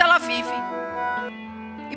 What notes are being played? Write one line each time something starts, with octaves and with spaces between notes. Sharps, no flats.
E4
B4 F#5
E4
B4 F#5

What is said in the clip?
ela vive. E